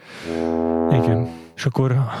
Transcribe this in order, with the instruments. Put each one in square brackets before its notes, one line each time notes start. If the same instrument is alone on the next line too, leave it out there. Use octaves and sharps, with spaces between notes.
[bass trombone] E2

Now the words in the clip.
Igen. És akkor